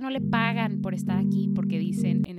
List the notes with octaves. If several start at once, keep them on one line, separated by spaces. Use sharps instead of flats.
G2 D3 G3 A#3
G2 D3 G3 A#3
D3 G3 A#3